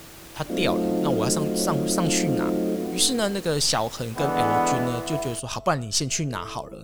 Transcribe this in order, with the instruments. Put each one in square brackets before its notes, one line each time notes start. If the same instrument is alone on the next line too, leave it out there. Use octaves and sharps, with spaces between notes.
[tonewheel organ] F#3 A3 C4 D#4 F4
[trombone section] D3 E3 G#3 B3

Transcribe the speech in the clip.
它掉了。那我要上上上去拿。于是呢，那个小恒跟 L 君呢就觉得说，好，不然你先去拿好了。